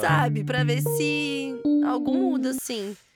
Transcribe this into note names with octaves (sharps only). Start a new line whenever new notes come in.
D3
D3
A#4
D4
C4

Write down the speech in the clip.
sabe? Pra ver se algo muda, assim.